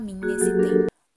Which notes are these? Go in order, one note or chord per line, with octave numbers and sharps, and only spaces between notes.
A#3 F#4 G#4
F#3 G4 A4
D4 A#4
A4